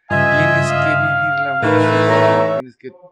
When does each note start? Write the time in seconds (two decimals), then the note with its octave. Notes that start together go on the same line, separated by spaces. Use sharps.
0.11 G2 C#3 F4 D#5 E5 G#5
0.70 F5
1.62 A2 E3 A3 D#4 A#4 B4
2.09 C#5 E5 A#5